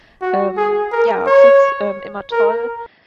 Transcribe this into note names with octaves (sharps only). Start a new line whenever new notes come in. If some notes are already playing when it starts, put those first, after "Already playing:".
F#4
G#4
A#4
C#5
A#4